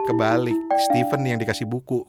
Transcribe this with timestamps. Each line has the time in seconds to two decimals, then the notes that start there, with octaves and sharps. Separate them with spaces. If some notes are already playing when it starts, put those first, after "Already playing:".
Already playing: G4 A5
0.11 E4
0.31 E4
0.51 E4
0.71 D5 G5
0.90 D4 F5